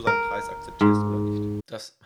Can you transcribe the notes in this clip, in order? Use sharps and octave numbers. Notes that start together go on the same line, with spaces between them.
A#4
G#2